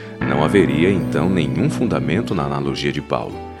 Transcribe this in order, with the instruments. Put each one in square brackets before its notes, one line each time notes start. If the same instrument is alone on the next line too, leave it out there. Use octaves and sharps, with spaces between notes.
[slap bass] B1 A2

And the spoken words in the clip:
não haveria então nenhum fundamento na analogia de Paulo.